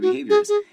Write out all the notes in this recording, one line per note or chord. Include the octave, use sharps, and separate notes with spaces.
F#4
G#4
G#4